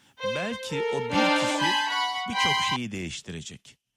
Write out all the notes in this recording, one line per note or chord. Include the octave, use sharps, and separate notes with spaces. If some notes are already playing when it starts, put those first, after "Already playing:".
C5
A4 A#4
D4 D#4 C5 G5 F6 C7
G#5 A5 B5 C6 G6
F#5 B5 C#6
G5 B5 C6